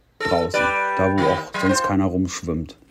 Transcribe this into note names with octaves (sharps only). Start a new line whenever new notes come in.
A4
G3 B4 D5
D#3 A#3
F#3
F4 F#4 C5